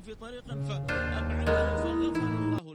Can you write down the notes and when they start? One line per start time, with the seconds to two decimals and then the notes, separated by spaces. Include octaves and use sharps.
0.46 C#3
0.88 D#2 D4 F4 C5
1.46 G#3 A#3 B3
1.81 D#4 E4
2.15 A2 E3 D#4 E4